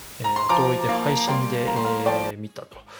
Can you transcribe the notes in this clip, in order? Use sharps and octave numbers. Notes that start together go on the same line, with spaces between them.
A#5
C6
F3 A#5 D6
A#3
G3 G5 C6
A#3 A#5
C6
F5 A#5
F3 D5 G5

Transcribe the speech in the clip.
えー、後追いで配信で、えー、見たと